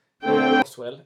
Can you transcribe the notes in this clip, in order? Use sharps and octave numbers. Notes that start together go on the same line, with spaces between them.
D3 A3 C4 G5